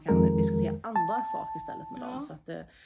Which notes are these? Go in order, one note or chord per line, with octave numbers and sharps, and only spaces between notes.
F2 D#3 G#3 A#4
A5